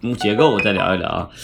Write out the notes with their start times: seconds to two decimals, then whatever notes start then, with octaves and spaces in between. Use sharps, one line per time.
0.21 F#5
0.38 B4
0.59 D#7
0.77 B5